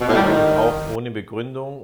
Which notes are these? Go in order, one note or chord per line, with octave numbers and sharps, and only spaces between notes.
B2
A2
G3
D#3